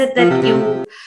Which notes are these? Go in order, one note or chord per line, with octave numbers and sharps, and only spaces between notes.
F3
C3
C3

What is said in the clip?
it that you